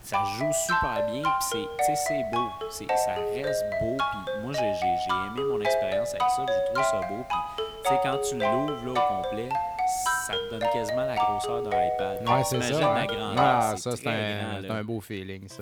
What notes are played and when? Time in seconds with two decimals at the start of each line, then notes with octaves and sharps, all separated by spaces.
0.14 G5 B5 D6
0.41 E5
0.69 A5 C6 E6 G6
0.96 D5
1.24 G5 C6 F6
1.52 A#4
1.79 D5 F#5
2.06 E5
2.33 G#5 C#6
2.61 A4
2.89 C5 D#5 F#5 A5
3.16 G#4
3.44 C5 D#5
3.72 E5
3.99 G#5 C#6 F6
4.27 C5
4.54 D#5 G#5
4.82 F#5
5.09 B5 D6 F6
5.38 G#4
5.65 C5 E5 G#5
5.92 D5
6.20 F#5 B5 D#6
6.48 C#5
6.75 E5 G5 C6 F6
7.02 F5
7.30 G#5 B5 D#6
7.58 A4
7.85 C#5 F#5 A#5 D#6
8.13 G#4
8.40 C5 E5 G5 C6
8.68 A4
8.95 D5 F#5 B5 D6
9.24 C5
9.51 F5 A5
9.79 F#5
10.06 B5 E6 G6
10.33 A#4
10.61 D5 F5 A#5
10.89 D#5
11.16 F#5 A#5 D6
11.44 G#4
11.71 B4 D#5 F#5
11.99 B4
12.27 D5 G5 A#5 C#6
12.54 A4
12.82 D5 G5 B5 D6
13.09 A#4
13.37 D5 F#5 B5 D#6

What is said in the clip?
ça joue super bien, puis c'est, tu sais, c'est beau. C'est, ça reste beau, puis moi, j'ai, j'ai, j'ai aimé mon expérience avec ça, puis j'ai trouvé ça beau, puis tu sais, quand tu l'ouvres là, au complet, ça te donne quasiment la grosseur d'un iPad. Ouais, que c'est ça. hein? la grandeur, Non, ça, c'est un, grand, un beau feeling, ça.